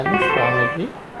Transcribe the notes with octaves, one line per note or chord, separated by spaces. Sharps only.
G4
F#4
C5
A4
D5